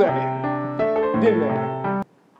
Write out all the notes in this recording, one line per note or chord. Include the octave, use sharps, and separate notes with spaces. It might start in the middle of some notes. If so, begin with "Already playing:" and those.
Already playing: G5
C3
D4
A3 E5
A4
C5
A2
A4
C3
G3